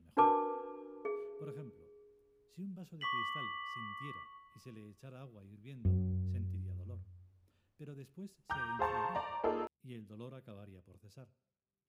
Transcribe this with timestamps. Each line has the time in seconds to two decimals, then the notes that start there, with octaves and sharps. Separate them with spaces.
0.17 D4 F#4 A#4 B4 A5 D6
1.05 G#4
3.01 C#6 D6 B6 F#7
5.85 F#2
8.50 A#5 D6 G6
8.79 G#4 C5 F5 A5 A#5 C#6
9.15 D5 A#5
9.44 A#3 D#4 F4 G#4 A4